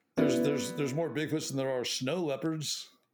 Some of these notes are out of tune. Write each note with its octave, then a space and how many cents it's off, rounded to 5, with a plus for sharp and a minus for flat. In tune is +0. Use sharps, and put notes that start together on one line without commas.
B3 +0 E4 +0 D5 +0